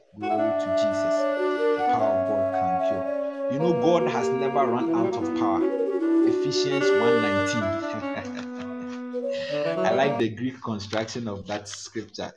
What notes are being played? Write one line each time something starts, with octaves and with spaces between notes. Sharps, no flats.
F#4
E4 F#5
D4 E5
E5
E5
C#5
F#4
A#4
F#5
B3
C#4 E5
E5
F#5
E5
C#5
D5
C#5
A#3 B4
B4
F#4
A#4
G4
G4
G4
F#4
E4
E3
F#3
G3 F#4
A#3
B3 E4
E4
C#4 F#4
B4
A#4
G4
C#4 F#4
D4 E4
G4
F#4
F#4
C#4
D4 G4
A#4
D5
E4
D4
C#4
A#3
B3
B4
C#5
D3 D5
E3
F#3 E5
G3
A#3 D5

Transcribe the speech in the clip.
Glory to Jesus. The power of God can cure. You know, God has never run out of power. Ephesians 1:19. I like the Greek construction of that scripture.